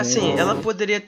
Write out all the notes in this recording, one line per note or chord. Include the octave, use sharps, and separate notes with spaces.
G2 C#3